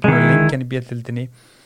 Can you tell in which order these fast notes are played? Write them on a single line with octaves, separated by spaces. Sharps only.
G#3 D#3 E4